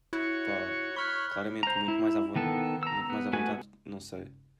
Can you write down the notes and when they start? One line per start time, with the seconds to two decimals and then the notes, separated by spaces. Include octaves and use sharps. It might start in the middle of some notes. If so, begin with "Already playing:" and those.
0.13 E4 F#4 C#5
0.96 C#5 B5 C#6 F6 F#6
1.63 C5 A#5
1.88 E4
2.36 D#3 B3 A4
2.83 A#5 E6
3.10 B3
3.33 A3 F#4 B4 G#5